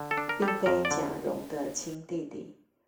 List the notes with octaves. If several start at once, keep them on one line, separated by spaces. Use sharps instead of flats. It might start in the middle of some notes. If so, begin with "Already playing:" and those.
Already playing: D3
A4
D4
A#4
G3
A4
F2 A#4
D5
D3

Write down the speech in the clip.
并非贾蓉的亲弟弟，